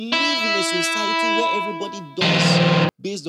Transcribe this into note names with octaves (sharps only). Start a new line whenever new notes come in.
E4
D#3 F3